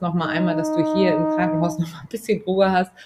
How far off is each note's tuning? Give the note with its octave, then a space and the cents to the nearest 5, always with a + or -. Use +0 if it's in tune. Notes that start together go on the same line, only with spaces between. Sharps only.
D#4 +0